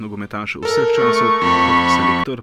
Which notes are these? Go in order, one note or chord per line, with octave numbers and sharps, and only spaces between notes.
A4 A#4
A3 C#6
F2 B5 C#6